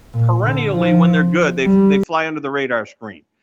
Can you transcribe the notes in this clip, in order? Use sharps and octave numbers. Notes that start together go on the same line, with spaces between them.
A#2
D3
F3
G3